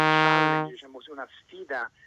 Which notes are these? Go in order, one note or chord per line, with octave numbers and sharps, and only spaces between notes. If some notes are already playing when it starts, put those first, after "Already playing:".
Already playing: D#3